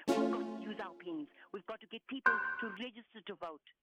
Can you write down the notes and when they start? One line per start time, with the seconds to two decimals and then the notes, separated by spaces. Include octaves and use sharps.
0.08 A3 C#4 F4
2.26 C6 F#6 G6